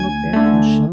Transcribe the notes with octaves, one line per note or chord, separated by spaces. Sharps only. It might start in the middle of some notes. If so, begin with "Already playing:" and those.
Already playing: D2 G#5 G#6
D3 A3